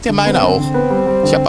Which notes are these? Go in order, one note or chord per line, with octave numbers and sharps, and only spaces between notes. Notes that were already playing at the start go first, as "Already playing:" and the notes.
D3
B3 C4
D3
D3
B3
G3
G3
D3